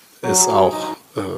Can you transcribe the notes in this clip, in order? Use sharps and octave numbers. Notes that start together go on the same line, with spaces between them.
F#3
G#4
D#4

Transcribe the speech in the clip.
ist auch äh,